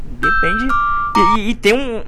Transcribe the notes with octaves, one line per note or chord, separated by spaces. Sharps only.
E6 G6
D6 F6
A#5 D6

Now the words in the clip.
Depende e, e, e, tem um.